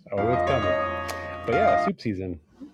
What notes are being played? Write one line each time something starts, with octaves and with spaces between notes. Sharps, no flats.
F2 F3 F5
D#5
C#5
D#5
F5
D#5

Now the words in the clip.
Oh, it's coming. But yeah, soup season.